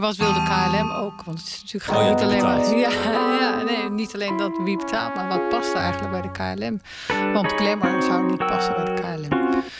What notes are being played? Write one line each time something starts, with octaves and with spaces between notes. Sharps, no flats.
E2 G3 A5 C#6 D#6 D#7
B2 D#3 G#3 F#4
D5 D#5 A#5
A4 C5
B3 C4 G4 C5
E4 B5 C6
C#4
F4 G#4
F#2
G3 D4 A4 B4
D#4 G#4 C#5 B5
C4 D#4 F#4 C5 C#5
F#3 F#4 A#4 G5 E6
C4 C#4 F4 F#4